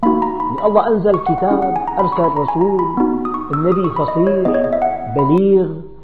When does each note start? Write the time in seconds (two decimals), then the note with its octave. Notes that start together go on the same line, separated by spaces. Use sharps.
0.03 A#3 D#4 F#4 B5
0.22 A#5
0.40 B5
0.58 B5
1.14 C#6
1.27 F#5
1.38 F#5
1.51 C#4 E4 G#4
1.62 F#5
1.76 G#5
1.87 A#5
1.99 B5
2.12 C#6
2.24 B5
2.37 A#5
2.48 G#5
2.61 A#5
2.79 B5
2.97 B3 D#4 F#4
3.25 D#6
3.34 C#6
3.53 E6
3.72 D#6
3.84 C#6
3.96 B5
4.08 D#5
4.27 C#5
4.45 B3 E4 G#4 D#5
4.54 C#5
4.64 D#5
4.73 E5
4.82 F#5
5.19 B5